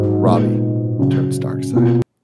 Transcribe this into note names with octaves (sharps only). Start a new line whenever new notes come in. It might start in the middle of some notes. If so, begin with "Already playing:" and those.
Already playing: G#2 F#3
A#2 G#3 B3 D#4
C#3 F#3 C#4
B2 A#3 F4